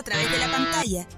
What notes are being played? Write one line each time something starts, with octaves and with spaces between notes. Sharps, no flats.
D#3
E3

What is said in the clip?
a través de la pantalla,